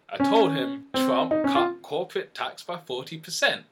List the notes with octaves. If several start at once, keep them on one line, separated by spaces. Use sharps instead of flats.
C#4
C4
D#4
C#4
F4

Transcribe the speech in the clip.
I told him Trump cut corporate tax by 40%.